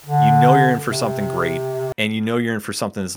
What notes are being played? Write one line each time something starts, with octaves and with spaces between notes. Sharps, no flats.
D3
C3